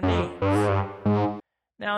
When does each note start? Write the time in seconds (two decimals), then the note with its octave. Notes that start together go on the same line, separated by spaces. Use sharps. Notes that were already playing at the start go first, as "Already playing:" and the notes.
0.03 F#2
0.11 F2
0.42 G2
0.55 G#2
0.69 G2
1.05 G#2